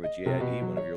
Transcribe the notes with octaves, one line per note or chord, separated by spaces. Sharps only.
D#5
C3
B2
F#3
C#5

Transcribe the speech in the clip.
with JYD, one of your